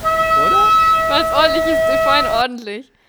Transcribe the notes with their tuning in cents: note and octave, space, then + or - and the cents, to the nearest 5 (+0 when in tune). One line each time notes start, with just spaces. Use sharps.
E5 -30
E5 -35